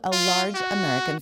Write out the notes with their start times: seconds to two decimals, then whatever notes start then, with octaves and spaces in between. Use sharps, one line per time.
0.12 F4
0.55 F#4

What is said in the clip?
a large American